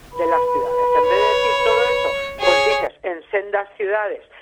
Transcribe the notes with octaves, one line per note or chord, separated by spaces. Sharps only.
B4 B5
C#5
G#4 C#5